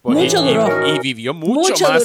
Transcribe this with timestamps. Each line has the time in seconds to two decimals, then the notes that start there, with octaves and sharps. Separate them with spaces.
0.11 A2 E3
0.65 C#4 D#4 F#4 A#4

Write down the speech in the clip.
Mucho y, y- duró. Y, vivió mucho, Mucho más.